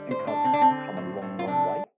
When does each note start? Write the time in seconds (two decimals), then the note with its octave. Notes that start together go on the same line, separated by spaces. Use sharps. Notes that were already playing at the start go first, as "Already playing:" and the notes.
Already playing: D3 G3
0.11 C5
0.19 A2
0.27 D4
0.44 D3 C4
0.53 D4
0.61 C4
0.70 D3
0.97 A2
1.22 A2
1.39 F4
1.47 C3 D4